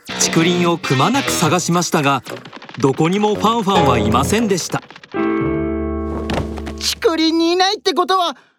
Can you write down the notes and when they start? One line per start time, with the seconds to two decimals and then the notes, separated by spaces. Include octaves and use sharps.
0.10 B1
0.84 C4
1.15 B2
3.75 B1 F2 G#4 D5 G#5
5.14 A3 E4 G4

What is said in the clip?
竹林をくまなく探しましたがどこにもファンファンはいませんでした。竹林にいないってことは